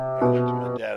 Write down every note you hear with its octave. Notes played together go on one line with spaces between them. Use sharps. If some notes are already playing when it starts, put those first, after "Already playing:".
Already playing: C3
B2